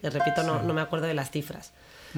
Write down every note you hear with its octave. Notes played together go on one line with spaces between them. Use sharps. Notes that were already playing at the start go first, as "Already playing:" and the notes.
F5 C6 G6